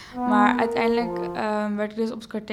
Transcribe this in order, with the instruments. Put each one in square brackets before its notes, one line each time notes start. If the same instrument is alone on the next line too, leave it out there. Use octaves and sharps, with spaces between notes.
[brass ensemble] B3
A#4
F3